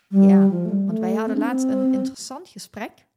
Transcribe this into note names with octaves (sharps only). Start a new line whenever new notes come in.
G3
F3
A3
G3
A3
C4
D4
C4